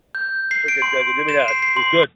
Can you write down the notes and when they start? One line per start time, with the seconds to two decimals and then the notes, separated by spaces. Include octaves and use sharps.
0.15 G6
0.51 C7
0.68 D7
0.82 C6
1.29 E7
1.48 C7
1.62 C7
1.77 C6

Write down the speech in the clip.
freaking. I give me that. It was good.